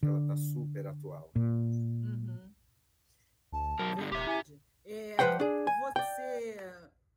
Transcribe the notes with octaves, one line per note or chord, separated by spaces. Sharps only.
D3
A#2
D2 A5
B1 F#3 A#4
G2 D3 G3
D#1 G4 E5 C6
E4 G#5
F3 G#3 B4 C5 F#5 G5
D4 G#4
G#5
D5 G5